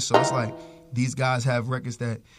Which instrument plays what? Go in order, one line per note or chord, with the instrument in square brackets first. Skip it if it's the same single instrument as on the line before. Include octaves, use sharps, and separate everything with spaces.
[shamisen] E3 D#4 F4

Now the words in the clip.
So it's like these guys have records that